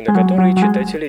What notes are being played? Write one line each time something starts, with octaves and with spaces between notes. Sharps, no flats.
G#3
F#3
F#3
F#3
G#3